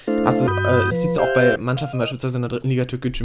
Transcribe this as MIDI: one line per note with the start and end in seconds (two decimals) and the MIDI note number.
0.07 0.47 57
0.07 0.47 62
0.07 0.47 64
0.07 0.47 69
0.07 0.47 72
0.07 0.47 77
0.48 0.90 43
0.48 0.90 66
0.48 0.90 83
0.48 0.90 87
0.48 0.90 91
0.91 1.16 53
0.91 1.16 71
1.19 1.55 67
1.19 1.55 72
1.19 1.55 76
1.19 1.55 77
1.19 1.55 91
1.77 1.92 77
1.93 2.11 75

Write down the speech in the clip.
hast du, äh, das siehst du auch bei Mannschaften, beispielsweise in der dritten Liga Türkische